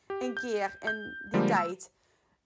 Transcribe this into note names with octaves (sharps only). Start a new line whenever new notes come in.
G4
G6
G6
D3 F3 G3 G#3 A#3
E6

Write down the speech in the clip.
een keer in die tijd